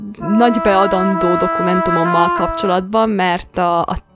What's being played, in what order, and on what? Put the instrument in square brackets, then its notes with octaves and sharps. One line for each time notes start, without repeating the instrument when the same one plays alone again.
[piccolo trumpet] E4
E4
F4
E4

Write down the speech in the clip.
nagy beadandó dokumentumommal kapcsolatban, mert a, a